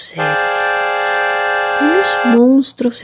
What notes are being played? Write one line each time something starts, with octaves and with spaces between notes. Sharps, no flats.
G#4 C5 D5 F5 G5 A5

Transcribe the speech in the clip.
seres. Unos monstruos